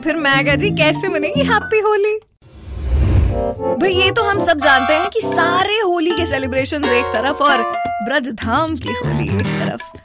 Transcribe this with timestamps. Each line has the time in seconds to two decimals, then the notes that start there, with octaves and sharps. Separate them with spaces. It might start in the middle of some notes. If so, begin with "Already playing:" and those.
0.08 E5
0.20 C#5
0.33 D3
0.48 D3
0.62 A1
0.79 D3
0.95 A#5
1.08 G4
1.22 D5
1.35 F2
1.48 F#6
1.61 F#6
3.26 G3 A#3 C4
3.58 F#2 A2 F3 C4 C#4 A4
3.78 A#2 D#3 F3 G#3 C4 G5
3.93 F#4 G4 B4
4.17 A#4 F5
4.33 A2 F#3 C4 D4 E4 F4
4.62 F5 G5 C#6 D6 E6
5.22 G2 C3
6.10 A4
6.83 F#4 A#4 C5 C#5
7.49 F4 D5
7.73 F5
8.88 B4
9.04 D2
9.28 E2 G2
9.45 D#3 G3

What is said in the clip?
फिर मैं जी कैसे बनेगी? हैप्पी होली भाई, ये तो हम सब जानते हैं कि सारे होली के सेलिब्रेशन एक तरफ़ और ब्रज धाम की होली एक तरफ़।